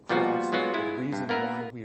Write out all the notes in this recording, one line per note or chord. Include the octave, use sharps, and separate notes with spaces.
A#2 F3 G3 B3 F4 F#4
F#3 G#3 B3 F4 F#4
G#3 E4
G2
A#3 B3 A#4 B4 E5